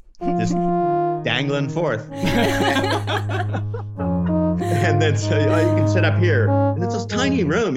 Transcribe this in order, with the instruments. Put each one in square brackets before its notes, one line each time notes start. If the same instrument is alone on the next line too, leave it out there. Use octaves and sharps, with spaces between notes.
[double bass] F3 [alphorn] F4
[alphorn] F4
[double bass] D#3
[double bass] G#2 [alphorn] C#4
[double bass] G#2
[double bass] F2 [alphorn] C#4
[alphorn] D#4
[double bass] G#2 [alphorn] F4
[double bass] G#2 [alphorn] D#4
[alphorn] C#4
A#3
[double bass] F2 [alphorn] G#3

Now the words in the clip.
just dangling forth. and then so oh, you can sit up here, and it's this tiny room.